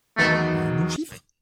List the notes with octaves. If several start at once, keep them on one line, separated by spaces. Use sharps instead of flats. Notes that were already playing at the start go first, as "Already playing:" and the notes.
E2 D#3 F#3 A3 B3 D#4